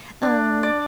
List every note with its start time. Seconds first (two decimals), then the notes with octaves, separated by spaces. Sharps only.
0.23 D4
0.63 D5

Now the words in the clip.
呃，